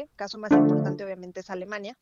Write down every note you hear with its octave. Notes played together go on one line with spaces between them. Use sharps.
D3 F3 A3 D4